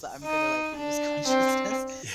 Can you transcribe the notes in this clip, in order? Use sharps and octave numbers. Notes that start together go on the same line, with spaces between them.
D#4
D4
C4